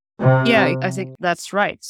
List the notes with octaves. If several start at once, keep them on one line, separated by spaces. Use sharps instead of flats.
C3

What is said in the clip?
Yeah, I think that's right.